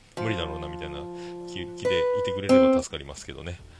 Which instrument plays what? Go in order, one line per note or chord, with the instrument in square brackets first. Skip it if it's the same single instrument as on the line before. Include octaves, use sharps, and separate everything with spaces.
[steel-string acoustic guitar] F3
B4
C4